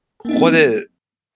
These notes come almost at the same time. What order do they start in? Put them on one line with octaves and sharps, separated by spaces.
A#3 D#4 C4 F#3 F3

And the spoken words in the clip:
خود